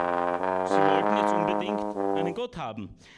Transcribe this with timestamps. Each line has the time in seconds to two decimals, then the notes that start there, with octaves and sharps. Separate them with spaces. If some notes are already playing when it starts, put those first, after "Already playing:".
Already playing: F2
0.39 F#2
0.70 G2
1.01 G#2
1.64 G#2
1.95 G2